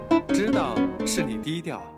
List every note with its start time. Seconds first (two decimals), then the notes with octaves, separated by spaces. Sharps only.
0.11 D4 E4
0.29 F#3 C#4 D#4
0.47 C#4
0.53 C4 D4
0.64 F#3
0.76 B3 C#4
0.99 A3 C4 D4
1.17 C4 D4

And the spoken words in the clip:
知道是你低调，